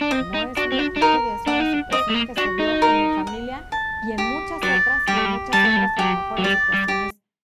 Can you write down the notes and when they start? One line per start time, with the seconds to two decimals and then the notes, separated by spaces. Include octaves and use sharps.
0.01 D4
0.11 C4 D#5
0.34 D#4
0.57 D4 F#4
0.72 C4
0.79 D4
0.97 D4
1.02 D#4 A#4
1.47 D4 F#5
1.60 D#4
1.74 D4
1.92 C4 D#5
2.10 A3
2.15 A#3
2.37 D4 F#4
2.60 D#4
2.82 A#4
3.27 F#5
3.72 A5
4.18 G4
4.63 F#3 D5
5.08 G3 G4
5.17 A3
5.25 G3
5.53 G3 A5
5.65 A3
5.76 G3
5.98 F#3 G4
6.38 F#3
6.43 G3 D5
6.74 G3
6.88 G4